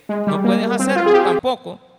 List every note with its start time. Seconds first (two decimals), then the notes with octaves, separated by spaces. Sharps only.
0.09 G#3
0.27 G3
0.44 A#3
0.79 C4
0.96 F4
1.06 G#4
1.13 G4